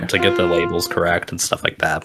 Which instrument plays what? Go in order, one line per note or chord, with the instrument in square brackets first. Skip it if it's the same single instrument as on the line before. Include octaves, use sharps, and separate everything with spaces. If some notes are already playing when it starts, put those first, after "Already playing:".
[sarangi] F4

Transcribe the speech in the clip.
want to get the labels correct and stuff like that.